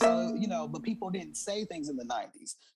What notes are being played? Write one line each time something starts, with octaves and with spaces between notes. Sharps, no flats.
A#3 E5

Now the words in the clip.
So, you know, but people didn't say things in the 90s.